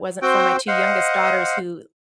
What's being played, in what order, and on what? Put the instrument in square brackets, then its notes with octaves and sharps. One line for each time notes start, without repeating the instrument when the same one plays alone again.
[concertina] C4 F#4 G5 [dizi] C5
[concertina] C5 F5 F#5 [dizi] D#5